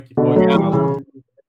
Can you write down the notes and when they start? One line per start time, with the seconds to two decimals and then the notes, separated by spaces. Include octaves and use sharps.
0.17 B2 D3
0.36 F#3 A3
0.54 E3 G3
0.73 C#3 E3